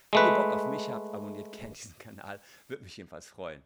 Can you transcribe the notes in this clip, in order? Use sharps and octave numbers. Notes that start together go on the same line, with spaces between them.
G#3 A3 B4